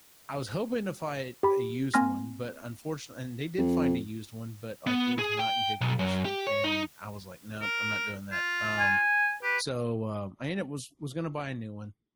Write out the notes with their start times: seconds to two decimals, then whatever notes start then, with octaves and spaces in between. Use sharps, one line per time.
1.43 G4 B5
1.94 A#3 C4 G#5 C6 F6 A#6
3.57 F2
4.87 B3
5.19 G#4
5.39 G5
5.81 B1
5.99 F#2
6.25 G4
6.47 C#5
6.64 D#4
7.62 A#4
8.32 F4
8.79 G#5
9.43 G4 B4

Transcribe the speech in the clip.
I was hoping to find a used one, but unfortunately, and they did find a used one, but like it was not in good condition, and I was like, nope, I'm not doing that. Um, so um, I ended up was was going to buy a new one,